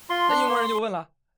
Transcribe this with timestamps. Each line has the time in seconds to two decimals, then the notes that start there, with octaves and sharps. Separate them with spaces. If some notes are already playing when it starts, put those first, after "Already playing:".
0.10 F4 C6
0.29 D4
0.49 A#3